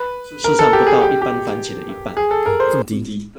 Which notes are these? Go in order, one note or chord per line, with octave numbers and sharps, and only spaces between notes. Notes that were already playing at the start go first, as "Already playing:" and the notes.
Already playing: B4
A#4
A4
G4
G#4
G4
G4
G#4
A4
A#4
C5